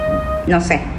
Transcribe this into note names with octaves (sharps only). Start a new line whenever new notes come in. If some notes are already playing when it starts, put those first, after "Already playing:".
Already playing: D#5